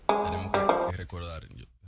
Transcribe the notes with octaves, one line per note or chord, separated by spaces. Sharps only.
G#3
G3
F3